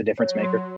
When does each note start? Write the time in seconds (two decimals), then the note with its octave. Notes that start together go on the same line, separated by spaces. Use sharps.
0.18 F#3 C#5
0.43 C6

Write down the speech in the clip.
a difference maker.